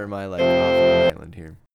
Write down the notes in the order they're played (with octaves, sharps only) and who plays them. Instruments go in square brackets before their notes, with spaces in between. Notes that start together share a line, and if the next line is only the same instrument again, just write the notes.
[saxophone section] F2 C3 F3 A3 C4 C5